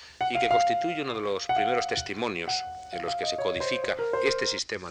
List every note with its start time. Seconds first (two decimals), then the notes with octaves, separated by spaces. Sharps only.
0.21 F#5
0.35 F5
0.51 F5
1.49 F#5
1.56 F5
2.48 F#5
2.93 F5
3.08 F5
3.23 D#5
3.38 C#5
3.60 C5
3.84 C5
3.99 A#4
4.13 C5